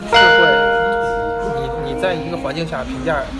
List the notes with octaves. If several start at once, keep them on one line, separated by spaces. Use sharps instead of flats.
A#4 F5 F#6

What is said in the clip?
是会，你你在一个环境下评价，